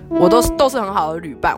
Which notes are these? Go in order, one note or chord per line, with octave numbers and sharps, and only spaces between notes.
E4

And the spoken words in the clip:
我都是都是很好的旅伴。